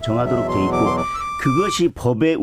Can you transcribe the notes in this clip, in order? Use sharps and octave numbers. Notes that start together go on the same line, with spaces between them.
E2 B2 F#3 E5
E5
C6
D6
C6
D6
E6
D6
D6